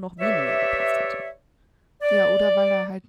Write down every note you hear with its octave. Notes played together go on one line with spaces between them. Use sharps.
G4 B4 C#5 D5 E5
D5